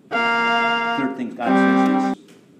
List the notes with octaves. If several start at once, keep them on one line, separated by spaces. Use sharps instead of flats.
A#3 F5
G3 C4